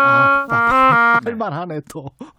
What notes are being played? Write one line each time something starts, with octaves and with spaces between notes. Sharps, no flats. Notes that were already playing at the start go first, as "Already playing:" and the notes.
Already playing: C#4
A#3
C4
A#3